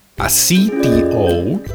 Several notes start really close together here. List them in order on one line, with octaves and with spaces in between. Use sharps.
G#4 C#4 F4 D5 D#5